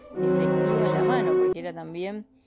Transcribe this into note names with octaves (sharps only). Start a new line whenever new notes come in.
D#3 F#3 C4 F#4